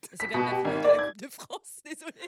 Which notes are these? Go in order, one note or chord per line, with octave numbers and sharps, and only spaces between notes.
B6
B2
G4
G#1
D5
G#6